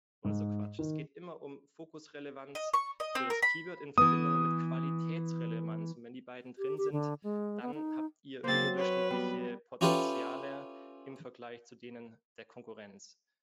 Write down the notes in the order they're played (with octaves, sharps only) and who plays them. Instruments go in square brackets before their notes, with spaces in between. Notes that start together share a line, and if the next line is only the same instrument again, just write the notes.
[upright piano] G#2
D#3
[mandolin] D#5
C#6
D#5
C4
A#4
B5
[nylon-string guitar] E3 B3 [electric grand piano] D#6
[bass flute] G4
G4
D3
G#3
B3
D#4
[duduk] C#3 [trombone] F#3 [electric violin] A#3 A6 [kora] C4 C5
[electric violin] B4 [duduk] C#5
[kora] G3 [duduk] B3
[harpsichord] C#4 E4 F4 G4 A4 B4